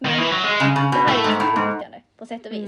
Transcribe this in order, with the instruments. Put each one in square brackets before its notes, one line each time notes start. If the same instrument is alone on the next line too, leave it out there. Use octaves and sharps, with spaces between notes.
[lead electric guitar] D#3
E3
F#3
G#3
[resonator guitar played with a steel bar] C#3
C#3
B2
[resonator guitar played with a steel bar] A2 [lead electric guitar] A3
[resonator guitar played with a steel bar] G#2
A2
G#2